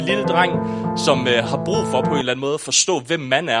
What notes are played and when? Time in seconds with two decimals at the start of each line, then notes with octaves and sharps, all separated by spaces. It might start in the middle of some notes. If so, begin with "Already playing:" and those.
Already playing: C3 D#3
0.09 C5
0.24 F3 B4
0.39 A#4
0.54 A2
0.84 F3
1.14 A2
1.44 E3
1.74 A2 A4
1.94 A#4
2.03 F3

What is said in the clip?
lille dreng, som øh, har brug for på en eller anden måde at forstå, hvem man er